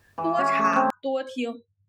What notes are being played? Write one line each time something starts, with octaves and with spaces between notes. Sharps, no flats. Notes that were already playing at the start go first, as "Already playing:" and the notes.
E3
C#4
A3
C4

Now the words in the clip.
多查多听。